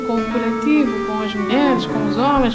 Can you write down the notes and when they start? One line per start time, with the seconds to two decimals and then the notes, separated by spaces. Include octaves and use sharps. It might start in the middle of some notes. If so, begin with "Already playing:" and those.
Already playing: A4
0.17 A3
0.31 A#3
0.73 G#4
0.84 G4
1.36 F#4
1.49 B3
1.62 F3 F4
1.76 D3
1.81 D#4
1.88 C#3 D4
2.06 C#3
2.15 C#4
2.24 C3